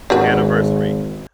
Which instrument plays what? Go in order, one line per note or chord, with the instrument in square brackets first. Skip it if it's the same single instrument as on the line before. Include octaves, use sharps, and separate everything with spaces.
[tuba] G#1 [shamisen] C#4 F#4 B4